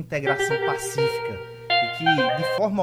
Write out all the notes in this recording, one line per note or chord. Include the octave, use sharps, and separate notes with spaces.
G4
G4
A#4
G4
A#4
F5
G5
C5
D#5
C5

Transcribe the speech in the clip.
integração pacífica e que, de forma